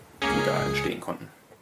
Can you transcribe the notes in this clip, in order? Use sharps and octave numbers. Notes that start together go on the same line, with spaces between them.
C#2 A#3 C#4 G#4